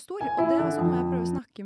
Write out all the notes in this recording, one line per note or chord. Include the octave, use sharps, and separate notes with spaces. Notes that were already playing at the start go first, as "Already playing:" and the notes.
G#5
E4
D3
F2